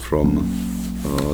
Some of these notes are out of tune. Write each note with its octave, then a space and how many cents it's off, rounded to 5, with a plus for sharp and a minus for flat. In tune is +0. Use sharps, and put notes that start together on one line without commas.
F#3 -5 A#3 -10 C#4 -30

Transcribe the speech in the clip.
from uh,